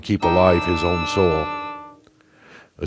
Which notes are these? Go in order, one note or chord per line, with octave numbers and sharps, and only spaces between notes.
D4 D#4 G5 E6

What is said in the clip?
keep alive his own soul. A